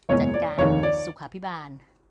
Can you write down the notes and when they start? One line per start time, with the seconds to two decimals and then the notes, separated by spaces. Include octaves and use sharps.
0.09 F#1 E2 B2 G#3 C#5
0.34 D5
0.58 F1 D#2 D#3 C#5
0.83 D5